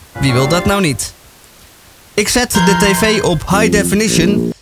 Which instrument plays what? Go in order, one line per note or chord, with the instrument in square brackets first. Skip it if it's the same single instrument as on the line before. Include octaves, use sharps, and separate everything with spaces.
[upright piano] A#1 [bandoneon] C#4 F5 [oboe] B4
[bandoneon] F#3 C4 F#4 [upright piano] A3 D4 [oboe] F5 [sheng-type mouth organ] C#6
[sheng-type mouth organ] F4 G4 [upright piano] D5
[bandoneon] D#3
[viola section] E3 C6 [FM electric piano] F3 [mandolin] A#4 [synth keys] G6 G#6
[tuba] F2
A#1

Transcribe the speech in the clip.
Wie wil dat nou niet? Ik zet de tv op high definition